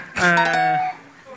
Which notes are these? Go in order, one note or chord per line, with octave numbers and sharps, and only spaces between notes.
A#5
G5
F#5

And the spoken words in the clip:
呃，